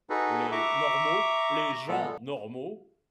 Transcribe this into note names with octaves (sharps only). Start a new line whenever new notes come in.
D#4 F#4 G#4 A4 B4
E5 A#5 C#6 D6
A#2 G#3 B3 A4